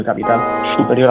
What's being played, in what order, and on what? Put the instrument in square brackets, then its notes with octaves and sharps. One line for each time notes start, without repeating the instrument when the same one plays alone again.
[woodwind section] C2 C6 D#6 [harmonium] A2 B3 D#5 [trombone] G#3 [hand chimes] G#5